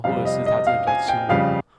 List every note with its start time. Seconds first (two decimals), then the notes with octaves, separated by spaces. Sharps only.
0.04 F2 C3 G3 F5
0.25 D#5
0.46 D#5
0.67 F5
0.87 G#5
1.08 G5
1.29 F2 C#3 G3 F5